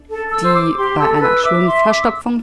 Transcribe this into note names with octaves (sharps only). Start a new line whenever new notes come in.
A4
A4 E6
C5
D6
G4 C6
A4 E6
A4
B4 E6
E5 D6
C6
D6
E6